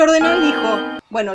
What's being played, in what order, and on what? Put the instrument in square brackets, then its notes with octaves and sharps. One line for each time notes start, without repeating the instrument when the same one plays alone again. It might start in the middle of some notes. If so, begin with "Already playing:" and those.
[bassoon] D#3 [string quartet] B3 C4 G6 [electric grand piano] G#5 [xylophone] F6